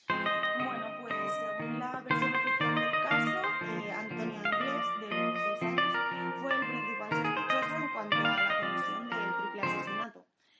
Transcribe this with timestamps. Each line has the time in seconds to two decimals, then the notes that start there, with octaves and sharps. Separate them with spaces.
0.10 F3 G#3 C4 C5
0.26 D#5
0.43 D#5
0.60 D3 G3 C4 D#5
1.10 D3 G3 C4 D#5
1.59 D#3 A#3
2.10 D#3 A#3 C5
2.22 C5
2.35 C5
2.47 C5
2.60 D#3 A#3 D5
2.77 D#5
2.93 D#5
3.11 D#3 A#3 F5
3.27 D#5
3.44 C5
3.61 D3 F3 A#3
4.10 D3 F3 A#3
4.45 F5
4.52 D#5
4.60 F3 A#3 D5
5.11 F3 A#3 D#5
5.36 D#5
5.62 F3 C4
5.78 D5
5.94 A#4
6.11 F3 C4
6.51 D5
6.61 D#3 A#3 C5
7.11 D#3 A#3 A#4
7.25 G#4
7.37 C5
7.50 D#5
7.62 D#3 A#3 C5
8.12 D#3 A#3 D5
8.25 F5
8.38 F5
8.50 D#5
8.62 F3 C4 D5
9.12 F3 C4 A#4
9.63 D3 F3 G#3 C4 C5
9.87 D5